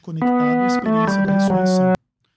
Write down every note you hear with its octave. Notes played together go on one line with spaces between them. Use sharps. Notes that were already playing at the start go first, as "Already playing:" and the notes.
B3
A3
G3
G3
F#3